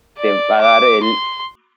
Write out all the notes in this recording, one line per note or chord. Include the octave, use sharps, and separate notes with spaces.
D5
D6
C6